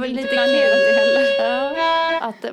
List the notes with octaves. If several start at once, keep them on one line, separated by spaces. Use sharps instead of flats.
C#5
E4